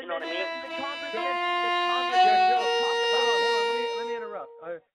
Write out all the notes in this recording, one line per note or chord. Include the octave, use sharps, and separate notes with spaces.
E4
E4
F4
F#4
A#4